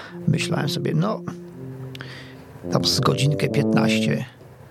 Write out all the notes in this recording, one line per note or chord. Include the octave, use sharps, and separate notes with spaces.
F3
F3
C3
F2
G2
A2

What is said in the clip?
Myślałem sobie, no tam z godzinkę 15